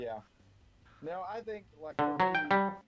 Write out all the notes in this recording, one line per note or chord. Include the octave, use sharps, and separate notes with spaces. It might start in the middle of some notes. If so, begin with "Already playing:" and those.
D3
F#3
G5
G3